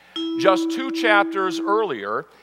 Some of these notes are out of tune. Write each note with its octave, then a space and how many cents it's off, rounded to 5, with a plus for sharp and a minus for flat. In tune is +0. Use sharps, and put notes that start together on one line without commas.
E4 -5